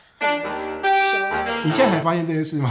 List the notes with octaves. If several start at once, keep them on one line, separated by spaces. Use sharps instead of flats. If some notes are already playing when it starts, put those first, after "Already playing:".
D4
D#2
G4
D#2
A#3
A2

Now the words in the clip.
很难修那个音。你现在才发现这件事吗？